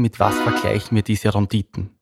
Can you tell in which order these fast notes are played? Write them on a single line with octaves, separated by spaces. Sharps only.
F4 D#4 F#4 B3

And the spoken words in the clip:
mit was vergleichen wir diese Renditen.